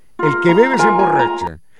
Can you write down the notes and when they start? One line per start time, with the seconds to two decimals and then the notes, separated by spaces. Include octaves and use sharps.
0.19 F4 A#4
0.49 A#5
0.74 A#5
0.79 F4 A#4 G#5
0.99 G#5
1.19 A#5